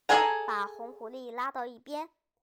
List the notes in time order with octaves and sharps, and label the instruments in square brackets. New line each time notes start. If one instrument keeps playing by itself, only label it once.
[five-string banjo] G#4 A4 D5 G#5 A#5